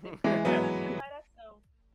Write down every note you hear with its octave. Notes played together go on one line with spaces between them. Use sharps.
E3 G#3
F#3 B3